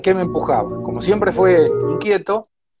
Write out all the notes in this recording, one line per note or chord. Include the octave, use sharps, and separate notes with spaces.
A#2 F#4
A#1
A#1
A#2
A#2
A#1
A#1
A#1
B2 A#4
B2 A#4
B2 G#4
D4 F#4